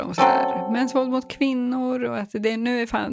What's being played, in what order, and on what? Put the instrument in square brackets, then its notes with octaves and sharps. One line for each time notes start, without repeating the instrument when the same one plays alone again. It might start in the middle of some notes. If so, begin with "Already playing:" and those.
[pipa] F#3 C4 C#4 A4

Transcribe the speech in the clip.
om så här, mäns våld mot kvinnor och att det, nu, är fan,